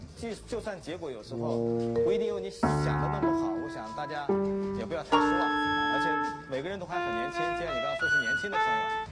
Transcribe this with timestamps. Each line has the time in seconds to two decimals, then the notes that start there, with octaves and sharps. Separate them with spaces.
1.29 A#2
1.96 A#4
2.63 D2
3.22 E4
4.29 G3
5.12 D4 A4 A#4 A#5 C#6 G#6
6.92 F4
7.34 F4
7.67 E5
8.02 F#6
8.52 A4